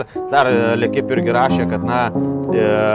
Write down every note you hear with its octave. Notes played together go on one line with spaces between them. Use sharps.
F#4
G#2
C4
F3
F2
F2
C#3
F#3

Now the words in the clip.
Ir Dar e, Lekip irgi rašė, kad, na, e,